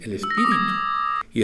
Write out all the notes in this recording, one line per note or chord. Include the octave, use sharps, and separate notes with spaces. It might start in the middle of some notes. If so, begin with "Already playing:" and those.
E6
A#6
D#6
D6
G#6